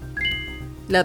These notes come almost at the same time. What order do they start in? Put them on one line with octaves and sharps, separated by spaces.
G#6 C7 F#7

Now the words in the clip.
La